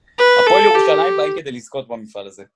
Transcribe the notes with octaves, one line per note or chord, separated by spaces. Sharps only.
B4
A4
G4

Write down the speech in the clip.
הפועל ירושלים באים כדי לזכות במפעל הזה.